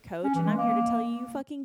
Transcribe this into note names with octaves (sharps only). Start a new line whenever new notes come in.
C#4
E3
G#3
A#3